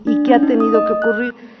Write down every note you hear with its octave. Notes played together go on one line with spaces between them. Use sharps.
D4
C#4
D#4
D#6
D#5
F#6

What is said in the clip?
¿Y qué ha tenido que ocurrir?